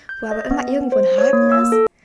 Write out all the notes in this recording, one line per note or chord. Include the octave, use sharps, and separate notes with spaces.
G6
D#5
B3
C5
C#5
A#3
E6
A4